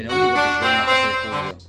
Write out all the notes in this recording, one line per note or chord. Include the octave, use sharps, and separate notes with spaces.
F#4
D4
C4
C4
D3